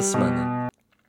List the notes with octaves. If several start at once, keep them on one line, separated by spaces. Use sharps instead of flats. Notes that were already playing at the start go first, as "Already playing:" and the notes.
Already playing: G3
B2